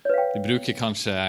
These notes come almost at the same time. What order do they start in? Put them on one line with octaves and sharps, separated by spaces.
C#5 B4 F5 G5